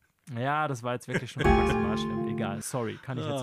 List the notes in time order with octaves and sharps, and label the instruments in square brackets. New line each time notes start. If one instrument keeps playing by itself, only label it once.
[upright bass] D3 E3 [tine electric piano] A3 [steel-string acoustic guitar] F4 [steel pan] G4 G#5 C#6